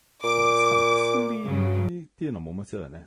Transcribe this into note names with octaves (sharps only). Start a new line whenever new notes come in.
A#2 D6
G2 C#3 F#3